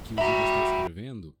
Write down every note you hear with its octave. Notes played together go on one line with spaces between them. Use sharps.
F#4 E5 G5 A#5 B5